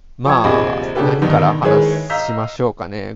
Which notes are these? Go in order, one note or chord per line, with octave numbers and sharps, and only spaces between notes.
F3 G5 C#6 G#6
A#1 D#2 C3 G#4 D#5 B5
C#3 D4 F#4 G4 A4 B4
G2 D3 D#3 B3 D#4
D#3 G#3 E4 G#4 B4 C#5
D#5 F5 A#5 E6 G6 B6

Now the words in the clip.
まあ、何から話しましょうかね。